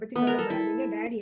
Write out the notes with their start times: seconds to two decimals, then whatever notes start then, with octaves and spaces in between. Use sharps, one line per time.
0.16 B3
0.27 A#4
0.39 A4
0.50 E4